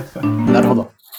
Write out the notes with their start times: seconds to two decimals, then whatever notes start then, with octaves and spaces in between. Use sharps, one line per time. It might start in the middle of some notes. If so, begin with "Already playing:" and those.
0.23 A2 D4
0.39 A#3
0.47 G3 D4 A4 D5
0.55 A#3